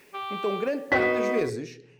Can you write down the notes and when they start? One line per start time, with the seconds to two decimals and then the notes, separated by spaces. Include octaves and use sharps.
0.14 G4
0.92 B3 D#4 F#4 B6